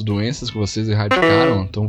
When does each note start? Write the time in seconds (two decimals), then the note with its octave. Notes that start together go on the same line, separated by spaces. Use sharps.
1.11 C4
1.16 F#3
1.22 E3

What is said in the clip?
doenças que vocês erradicaram estão